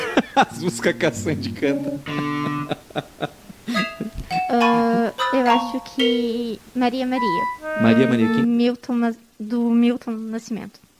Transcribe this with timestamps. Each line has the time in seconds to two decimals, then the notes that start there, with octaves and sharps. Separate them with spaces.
0.51 A#2
1.16 G2 A#2
1.62 C#3 C#4 D4
2.08 B2 D3
3.74 E5 D#6 G#6 C7 E7 F7
4.31 F#5 E7
4.61 G#5 A5 B5 C#6 A6 D#7
5.18 C5 B5 D#6 E6 F#6 A6
5.46 F5 A5 A#5 C#6
5.99 A#4 B6 C#7 F7 G7
7.16 B5
7.60 D#4
8.20 A4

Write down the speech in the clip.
As músicas que a Sandy canta. Ah, eu acho que Maria Maria. Maria Maria, quem? Milton, do Milton Nascimento.